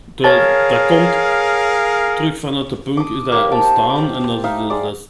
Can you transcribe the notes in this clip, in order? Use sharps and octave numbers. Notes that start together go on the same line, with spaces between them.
G#4 A#4 C#5 F5 A5 A6
D6 D#6
A#3 D#4 G4 F5
C5 G5 A5
D6
D#4 E5 F5
G#3 D5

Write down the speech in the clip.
de, dat komt terug vanuit de punk, is dat ontstaan en dat is, dus- dat